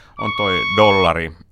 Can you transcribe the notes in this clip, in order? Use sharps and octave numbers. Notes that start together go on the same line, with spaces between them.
C#6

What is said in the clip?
on toi dollari.